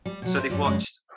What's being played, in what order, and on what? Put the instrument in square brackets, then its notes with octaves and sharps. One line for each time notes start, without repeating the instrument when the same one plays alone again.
[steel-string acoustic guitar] G3
B2 F#3
A#4 C5 D5 E5
F#2 F#3 G3 F4
F#2 C#3 G#3 D4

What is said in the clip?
so they've watched